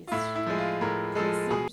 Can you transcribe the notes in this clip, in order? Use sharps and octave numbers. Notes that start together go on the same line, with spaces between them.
F4
A2 E4
E4
F3 G#3
F4
A2 A#4
F3 G#3 A4
B2 G#4